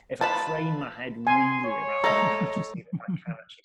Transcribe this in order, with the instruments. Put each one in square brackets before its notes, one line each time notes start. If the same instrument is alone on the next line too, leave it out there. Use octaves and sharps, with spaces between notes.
[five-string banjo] F4 B4 B5 [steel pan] A5
[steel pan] G#5 [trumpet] C6
[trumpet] C#5
[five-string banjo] G#3 A3 A4 [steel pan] A#5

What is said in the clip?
If I crane my head really around, I can actually see the, I can actually